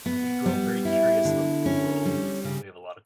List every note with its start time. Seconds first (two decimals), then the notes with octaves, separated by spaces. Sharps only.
0.06 B3
0.46 G3
0.85 E4
1.25 D3
1.66 C#4
2.05 G3
2.45 C#3